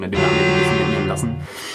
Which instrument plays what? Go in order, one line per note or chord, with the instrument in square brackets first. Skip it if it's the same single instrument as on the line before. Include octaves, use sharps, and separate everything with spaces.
[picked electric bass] F2 D3 [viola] F#3 G4 [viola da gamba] F4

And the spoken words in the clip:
der Dynamik ein bisschen mitnehmen lassen.